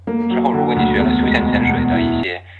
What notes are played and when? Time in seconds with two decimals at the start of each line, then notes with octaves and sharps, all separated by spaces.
0.07 A#3
0.30 F#3
0.54 D3
0.76 D2
0.99 E2
1.23 G#3
1.46 B2
1.69 E2
1.92 E4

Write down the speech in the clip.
之后如果你学了休闲潜水的一些